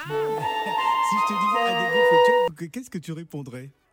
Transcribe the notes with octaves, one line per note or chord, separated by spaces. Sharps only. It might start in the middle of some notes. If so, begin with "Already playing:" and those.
A4
A5 A#5
C6
D#6
A#3 A#5
B4